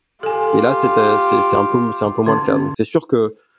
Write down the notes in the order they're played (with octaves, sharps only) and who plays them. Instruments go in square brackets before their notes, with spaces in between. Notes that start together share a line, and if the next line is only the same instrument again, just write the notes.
[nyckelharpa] F4 G4 [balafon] A4 G#5
[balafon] D3 C#4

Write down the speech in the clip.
et là, c'est un peu c'est un peu moins le cas. Donc c'est sûr que